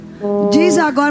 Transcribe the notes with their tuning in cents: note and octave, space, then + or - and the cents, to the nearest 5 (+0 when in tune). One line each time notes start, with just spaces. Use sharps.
G#3 -35